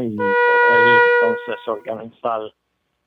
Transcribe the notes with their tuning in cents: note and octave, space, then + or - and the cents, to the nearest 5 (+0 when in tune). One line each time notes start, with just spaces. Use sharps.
B4 -40